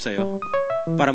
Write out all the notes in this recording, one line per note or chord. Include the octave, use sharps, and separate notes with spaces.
G3
D#6
C#5
E5
E3